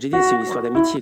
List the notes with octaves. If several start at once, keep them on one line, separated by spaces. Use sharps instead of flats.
F#4
E4